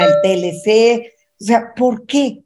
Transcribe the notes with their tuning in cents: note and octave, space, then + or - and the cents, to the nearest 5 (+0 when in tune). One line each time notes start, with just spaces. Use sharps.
D5 +0 E6 +45